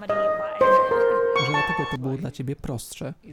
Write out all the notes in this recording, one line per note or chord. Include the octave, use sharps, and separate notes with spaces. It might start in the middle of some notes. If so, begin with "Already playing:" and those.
D#5
C5
A#4
C#6
A5